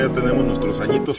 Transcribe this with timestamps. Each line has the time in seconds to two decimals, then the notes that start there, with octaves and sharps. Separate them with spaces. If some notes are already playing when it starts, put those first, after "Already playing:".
Already playing: F#2 D#3 F#3 A#3 C#4
0.22 B3
0.32 C#4
0.60 B4
0.89 C#3 F#3 A#3 G#4